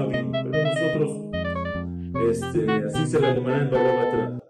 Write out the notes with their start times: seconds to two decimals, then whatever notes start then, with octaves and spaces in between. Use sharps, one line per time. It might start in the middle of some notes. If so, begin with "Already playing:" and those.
Already playing: G#3
0.14 C3 D#5
0.34 E5
0.53 D#3 D#5
0.65 E5
0.76 D#5
0.93 G#3
1.33 F2 D#5
1.44 D5
1.55 C#5
1.65 D5
1.75 F2
2.14 C3 C#5
2.42 G4
2.55 D#3
2.68 F#4
2.95 B2 G4
3.22 G#4
3.36 B3
3.49 A4
3.75 B3 A4
4.16 B2